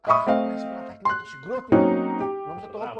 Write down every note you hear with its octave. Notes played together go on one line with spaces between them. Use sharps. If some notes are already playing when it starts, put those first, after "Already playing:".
D#5 E5 B5 C#6 D#6
A3 C4 D#5 F5
C6 F#6
F#3 A#3 C4 C#4 D#4 F#4
G4